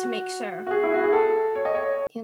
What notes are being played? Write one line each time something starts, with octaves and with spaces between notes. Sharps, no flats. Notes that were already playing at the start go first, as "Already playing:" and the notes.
Already playing: F#4
F#4
G#4
E4
F#4
G#4
A4
C#5
D#5
C#5